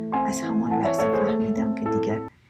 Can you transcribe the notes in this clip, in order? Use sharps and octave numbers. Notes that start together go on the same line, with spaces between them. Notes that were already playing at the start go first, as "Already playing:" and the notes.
Already playing: E3 A3
C4 G#5 C6
E3
E3 F#5 A5
C#5 E5
A3 A4 C#5
G#4 C5
A3 A4
C4
A2 A4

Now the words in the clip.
از همان لحظه فهمیدم که دیگر